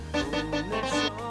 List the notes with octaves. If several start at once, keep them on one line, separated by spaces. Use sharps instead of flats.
B3 D4
B3 D4
B3 D4
A3 C4
C4
B3 D4